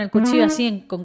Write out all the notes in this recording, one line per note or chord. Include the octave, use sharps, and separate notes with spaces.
A3
B3
D#4